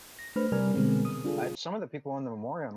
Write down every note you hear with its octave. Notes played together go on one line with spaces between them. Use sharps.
A#6
A3 D4 B4 C5 B5 F6
C3 G3 A#4 D5 G#5 F6
B2 D3 G#3 B3 C4
D#6
D4 F4 G#4 A4